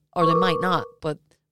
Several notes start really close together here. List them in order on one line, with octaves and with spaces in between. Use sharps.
C#6 B4 D6 A#4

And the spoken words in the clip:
or they might not, but